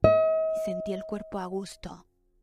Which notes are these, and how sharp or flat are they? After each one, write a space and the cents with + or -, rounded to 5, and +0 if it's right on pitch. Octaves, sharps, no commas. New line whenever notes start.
D#5 +40